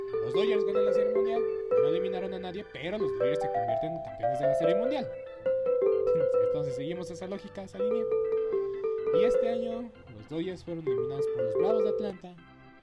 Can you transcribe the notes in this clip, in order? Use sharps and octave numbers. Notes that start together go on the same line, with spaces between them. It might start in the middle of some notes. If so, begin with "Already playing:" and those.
Already playing: G4
A4
G4
G4
A4
B4
C5
B4
G4
A4
B4
A4
G4
B4 D5
G5
F5
E5 G5
D5 F5
C5 E5
B4 D5
C5
C5
B4
G4
A4
B4
C5
B4
B4
A4
A4
A4
G4
A4
A4
B4
B4
C5
G4
A4
A4
C5
G4
A4
B4
A4